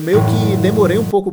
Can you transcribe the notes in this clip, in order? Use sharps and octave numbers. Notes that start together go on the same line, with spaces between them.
F#1 A2 E3